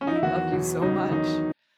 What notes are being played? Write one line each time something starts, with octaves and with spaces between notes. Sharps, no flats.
C#4
D#4
E4
E2 D#3 F#3 F#4
E2 B2 F#3
C#2 C#3 F#3 D#4
E2 D#3 F#3 D#4